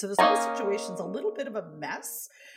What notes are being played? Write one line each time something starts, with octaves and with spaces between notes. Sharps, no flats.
A#3 C#4 D#4 G#5 A#5